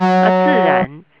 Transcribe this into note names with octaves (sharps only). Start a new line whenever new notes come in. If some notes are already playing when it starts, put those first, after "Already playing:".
Already playing: F#3